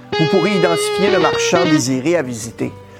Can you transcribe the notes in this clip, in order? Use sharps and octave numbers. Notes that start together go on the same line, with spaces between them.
G#4
F#4
A#4
A#4
F#4
D#4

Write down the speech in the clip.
vous pourrez identifier le marchand désiré à visiter.